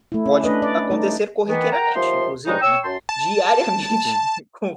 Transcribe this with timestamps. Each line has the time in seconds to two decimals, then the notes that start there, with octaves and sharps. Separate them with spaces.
0.12 A3 E4
0.26 C#4
0.44 A3 D4 B4 D#5
0.62 D5
0.90 A3 D#4
1.47 D#3 E3 B3
1.71 A#4 F#5 G5 A#5
1.93 D#2 F3 E5 C6
2.47 G2 C#3 F3 G#3 D#4
2.61 C#5 G5 C#6 E6
2.84 F#2 A5 C6
3.09 A5